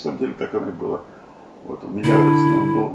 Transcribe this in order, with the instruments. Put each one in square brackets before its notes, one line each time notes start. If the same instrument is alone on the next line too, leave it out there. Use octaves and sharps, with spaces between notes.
[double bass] D3 [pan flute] E4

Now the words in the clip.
самом деле так оно и было. Вот у меня с ним, он был у